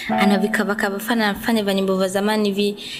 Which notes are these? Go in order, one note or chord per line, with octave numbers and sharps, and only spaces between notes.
A3 E5 F#5 A5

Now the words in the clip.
ana vikavakava fana anafanya vya nyimbo vya zamani hivi